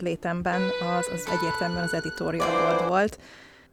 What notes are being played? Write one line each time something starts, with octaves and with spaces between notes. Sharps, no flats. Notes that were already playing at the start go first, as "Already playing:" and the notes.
B4
A4 B5 F#6
D3 E3 E4 F4 C5 D5 D6